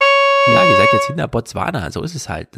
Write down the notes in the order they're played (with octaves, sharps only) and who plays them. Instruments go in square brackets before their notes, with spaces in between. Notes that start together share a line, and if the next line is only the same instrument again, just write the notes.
[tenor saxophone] C#5